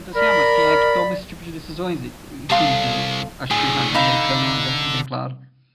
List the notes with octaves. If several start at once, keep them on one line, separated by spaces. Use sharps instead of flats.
A#4 D5 B5
C2 A4 F5 C6
A2 D3 G#4
D3 D#4 F5 B5